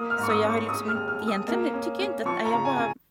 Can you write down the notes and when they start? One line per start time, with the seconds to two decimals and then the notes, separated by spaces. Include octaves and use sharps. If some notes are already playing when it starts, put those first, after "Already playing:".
Already playing: A#3 D#6
0.10 F6
0.17 G#2
0.23 C#6
0.30 D#6
0.43 C#4
0.50 C#6
0.69 G#3 D#6
0.88 F6
0.95 D#2
1.08 F6
1.22 G#3
1.28 D#6
1.48 A#3
1.73 C#4
1.99 C#4
2.25 F3 C#6
2.45 A#5
2.52 C#3
2.65 G#5
2.77 C#3 G#5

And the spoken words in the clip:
Så jag har liksom egentligen tycker jag inte att jag bara